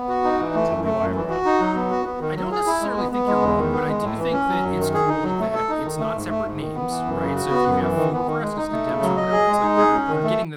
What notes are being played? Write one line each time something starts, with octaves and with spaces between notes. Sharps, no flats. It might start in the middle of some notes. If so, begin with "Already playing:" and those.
Already playing: B3
F#4
D#4
E3
A3
F#2
A3
F#2
E3
F#4
D#4
F#3
B3
F#4
B3
D#3
F#3
G#4
E4
G#3
B3
B3
G#3
E2
D#3
B3
G#3
A2
E3
C#4
F#3
F#2
D#3
G#4
D#4
F#3
A3
A4
D#4
D#3
A3
G#2
A3
G#2
D#3
B3
E3
F#2
C#3
F#4
B3
F#2
E3
D#3
B3
D#3
G#3
D#4
A3
C#3
F#3
D#5
G#4
G#3
D#4
G#4
C#4
D#3
A3